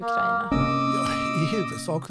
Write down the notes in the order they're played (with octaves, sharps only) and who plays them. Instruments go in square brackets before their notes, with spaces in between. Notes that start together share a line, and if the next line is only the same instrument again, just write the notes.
[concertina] A#3
[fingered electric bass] C3 A#3 C#4 [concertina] D#5 D6 E6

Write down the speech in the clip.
Ukraina? Ja, I huvudsak